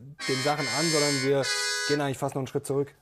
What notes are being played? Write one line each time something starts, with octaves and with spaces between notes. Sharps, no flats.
G#3 C4 D#4 G5 C6 C#6
A#4 B4 C#5 D5 F#5 C6
G#4 B4